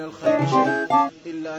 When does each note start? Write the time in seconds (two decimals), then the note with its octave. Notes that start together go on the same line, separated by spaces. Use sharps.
0.24 A2 D4 C#5 D#5
0.39 C#3 E3
0.52 G#3 C4 G4 D5 G5 C6
0.64 C#4 E4 G#4 G6
0.90 C#4 F5 A5 D6